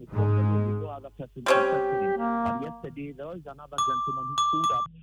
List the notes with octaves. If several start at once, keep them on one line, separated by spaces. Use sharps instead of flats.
G#2 G#3
G3 C4 C#4 G4
A#3
D6
D6
D6